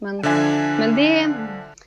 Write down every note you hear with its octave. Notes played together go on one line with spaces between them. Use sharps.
D3 F3 D4 E5 G#5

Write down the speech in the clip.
Men, men det, mm.